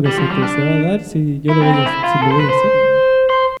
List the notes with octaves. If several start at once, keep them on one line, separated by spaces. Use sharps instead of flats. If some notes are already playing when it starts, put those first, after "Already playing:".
G3
F3
G3
D4
E4
C4
C4
E4
F4
A4
C5
B4
C5
C5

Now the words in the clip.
que hacer, pero se va a dar si yo lo voy a, si lo voy a hacer, ¿no?